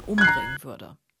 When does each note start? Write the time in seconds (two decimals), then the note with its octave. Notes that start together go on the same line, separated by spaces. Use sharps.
0.18 G#6
0.21 F#6
0.24 C7
0.27 A#5